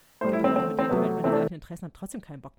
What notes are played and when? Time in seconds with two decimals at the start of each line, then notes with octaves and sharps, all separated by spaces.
0.21 A2 G3 C5
0.33 E4
0.44 C4
0.56 D3 C4
0.59 A3
0.79 C4
0.90 C3 F#3 A3 B3
1.24 C3 E3 A3 C4
1.32 D4